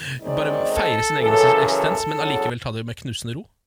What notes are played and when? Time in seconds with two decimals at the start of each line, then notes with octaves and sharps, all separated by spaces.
0.21 F#2 D#3 G#3 C4 D#4 D5
0.69 A4
1.19 F#2 C#3 E3 A4
1.66 A4
2.16 E2 C#3 F#3